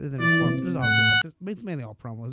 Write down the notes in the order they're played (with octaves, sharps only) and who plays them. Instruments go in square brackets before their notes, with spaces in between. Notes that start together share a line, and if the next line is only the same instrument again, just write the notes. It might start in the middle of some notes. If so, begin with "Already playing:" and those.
[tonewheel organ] E3 [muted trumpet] D5
[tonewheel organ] B2
C3
[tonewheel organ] A2 [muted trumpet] F#5